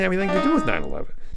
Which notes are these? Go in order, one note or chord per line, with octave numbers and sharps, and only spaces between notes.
G4
D4
D#4